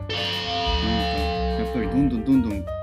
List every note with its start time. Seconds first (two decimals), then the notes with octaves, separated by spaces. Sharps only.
0.10 A4 F5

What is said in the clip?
なんかやっぱりどんどんどんどん